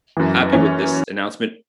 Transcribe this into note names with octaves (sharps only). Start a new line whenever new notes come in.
F#2 E3
E3 C#4